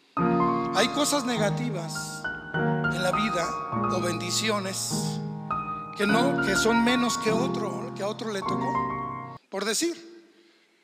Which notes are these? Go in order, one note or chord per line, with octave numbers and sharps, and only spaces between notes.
C#3 F3 A#3 D#6
C6
C#6
D#6
D#3 G#3
F6
F#6
D#3 F#3 A#3 F#6
F6
D#6
C#6
A#2 G#3 C#6
D#6
C#6
D#3 G#3
D#6
F6
C#3 F3 A#3 F#6
F6
F#6
F6
A#5
C#6
C#6
C3 F3 G#3
C#6
C3 F#3 A#3 C6
A#5
C6
C#6